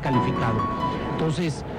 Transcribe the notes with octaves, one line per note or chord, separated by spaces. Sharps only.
A5
F#1 E2 B2 F#3 B5
C#6
C#6
B5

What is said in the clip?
calificado. Entonces,